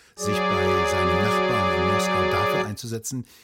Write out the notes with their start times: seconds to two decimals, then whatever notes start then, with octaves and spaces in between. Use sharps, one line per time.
0.19 F#3 G#4 D5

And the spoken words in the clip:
sich bei seinem Nachbarn in Moskau dafür einzusetzen,